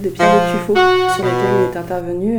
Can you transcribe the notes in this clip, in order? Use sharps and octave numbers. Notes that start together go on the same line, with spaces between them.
F3
F#4
B2